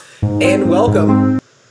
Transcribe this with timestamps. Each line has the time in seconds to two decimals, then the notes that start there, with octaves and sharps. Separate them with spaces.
0.22 G#2
0.44 C4
0.65 G#2
0.87 G#2
1.09 C4